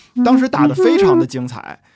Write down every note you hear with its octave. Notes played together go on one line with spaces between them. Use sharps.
B3
C4
D4
F#4
E4
G4
F#4
E4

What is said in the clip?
当时打的非常的精彩。